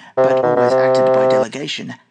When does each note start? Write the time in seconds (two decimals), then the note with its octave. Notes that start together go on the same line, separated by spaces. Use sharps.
0.17 C3
0.30 C3
0.43 B2
0.57 B2
0.71 C3